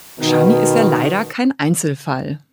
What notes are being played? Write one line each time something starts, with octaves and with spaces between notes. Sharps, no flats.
B2 D#3